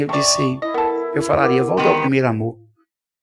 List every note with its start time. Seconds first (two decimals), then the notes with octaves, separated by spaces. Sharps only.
0.09 C3 D5 A5 C#6
0.62 E4 D#5
0.74 B3 A4 A#4
1.43 A#4 F#5 D6
1.77 D#3 B3 G4 A#4 C6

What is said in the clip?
Eu disse, eu falaria, volta ao primeiro amor.